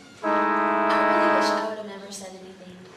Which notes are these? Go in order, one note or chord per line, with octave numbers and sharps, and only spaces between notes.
G#3 A3 D#4 E4